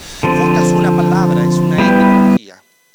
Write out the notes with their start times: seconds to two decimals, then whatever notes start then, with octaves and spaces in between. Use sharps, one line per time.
0.23 D3 F3 C4
1.78 G3 B3 E4 G4 B4